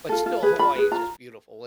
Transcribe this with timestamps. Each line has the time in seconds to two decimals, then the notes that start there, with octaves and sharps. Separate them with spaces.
0.09 F4 A4
0.26 F4
0.42 G#4 B4
0.59 F4 B5
0.76 G#4 B4
0.91 F4 A#5